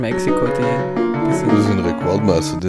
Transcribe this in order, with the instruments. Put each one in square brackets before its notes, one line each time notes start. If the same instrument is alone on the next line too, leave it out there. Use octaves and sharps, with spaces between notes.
[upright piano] F#3
[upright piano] D#4 [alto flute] B4
[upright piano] C#3
C#3
F#3
[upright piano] A#3 [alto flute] F4
[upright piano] D3
[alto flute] E4
[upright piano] F#3
[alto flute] D#4
[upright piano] A#3
A#3
C#4
D3
D3
[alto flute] D#4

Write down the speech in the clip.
Mexiko, die, die sind. Das sind Rekordmeister, die